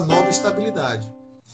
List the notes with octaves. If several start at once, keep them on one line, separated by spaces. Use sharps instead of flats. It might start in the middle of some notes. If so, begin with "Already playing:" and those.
C4 D4 G4